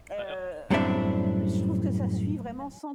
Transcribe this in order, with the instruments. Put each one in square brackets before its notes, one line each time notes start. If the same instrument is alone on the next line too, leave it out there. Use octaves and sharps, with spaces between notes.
[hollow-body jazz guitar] F#2 A2 G3 C4 D4 E5